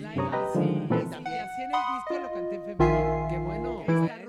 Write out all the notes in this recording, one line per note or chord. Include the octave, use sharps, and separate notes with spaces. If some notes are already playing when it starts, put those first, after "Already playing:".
F#2 C3 D4 C#5 A#5 D#6
G4 B4 D#5 G5 A#5
D3 D#3 F3 G#3
A#2 E3 C4 C#4 A4 B4
F#5
F#5 B5 C6 D#6
F4 D#5
A#1 D#3 F4 E5 G#5 C7
E3 E4 D7